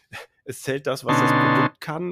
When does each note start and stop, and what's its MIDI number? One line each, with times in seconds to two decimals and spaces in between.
1.09 1.66 47
1.09 1.66 50
1.09 1.66 61
1.09 1.66 63
1.09 1.66 81
1.09 1.66 84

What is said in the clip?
es zählt das, was das Produkt kann.